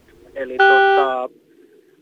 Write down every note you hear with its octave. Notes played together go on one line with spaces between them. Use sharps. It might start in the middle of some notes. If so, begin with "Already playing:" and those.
G4 F#6